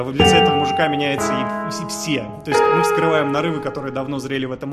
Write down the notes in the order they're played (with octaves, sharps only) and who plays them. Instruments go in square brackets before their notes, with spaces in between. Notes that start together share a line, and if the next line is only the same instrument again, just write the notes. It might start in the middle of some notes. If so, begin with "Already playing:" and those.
[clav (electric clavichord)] G4 [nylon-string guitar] A4 F#5 [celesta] F7
[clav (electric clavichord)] G#3 E4
[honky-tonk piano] G#4 A#4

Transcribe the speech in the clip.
а в лице этого мужика меняется и вс- все. То есть мы вскрываем нарывы, которые давно зрели в этом